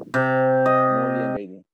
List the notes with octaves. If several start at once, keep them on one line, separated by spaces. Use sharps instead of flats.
C3
D#5